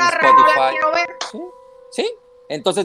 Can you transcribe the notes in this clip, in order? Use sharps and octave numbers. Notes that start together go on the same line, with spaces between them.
B4 C5